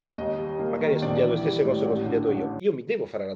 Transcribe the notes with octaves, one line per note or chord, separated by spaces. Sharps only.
D#2 D#5
G3
A#3
D#3
A#1 D5
E3
G3
A2
A1
D3
A1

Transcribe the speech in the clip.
magari ha studiato le stesse cose che ho studiato io, io mi devo fare la